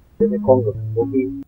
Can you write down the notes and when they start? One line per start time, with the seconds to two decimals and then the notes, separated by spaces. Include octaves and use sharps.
0.20 G#3
0.47 A2
0.74 A2
1.02 C#4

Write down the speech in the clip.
cho nên con người vô vi